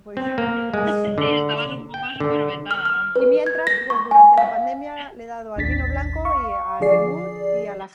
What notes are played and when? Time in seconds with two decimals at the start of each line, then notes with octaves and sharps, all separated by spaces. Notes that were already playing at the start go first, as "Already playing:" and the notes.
0.17 C4
0.38 A#3
0.74 G#3
1.18 D3
1.94 G5
2.20 D3
2.71 F6
2.85 F6
3.16 B4
3.46 G#6
3.67 A#6
3.90 C#6
4.11 G#5
4.38 F5
5.56 A1 D#2 D4 A6 B6
6.25 F5 C#6
6.80 D3 F3 G#4 D5 C7